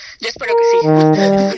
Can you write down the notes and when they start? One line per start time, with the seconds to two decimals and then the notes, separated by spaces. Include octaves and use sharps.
0.48 A#4
0.84 D#3
1.16 G3